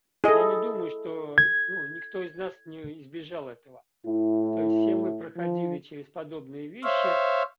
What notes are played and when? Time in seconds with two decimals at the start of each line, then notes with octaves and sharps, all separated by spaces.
0.24 E4 G#4 A4 D#5
1.38 G#6
4.06 A2 E4
5.36 F3
6.84 C5 C#5 E5 F5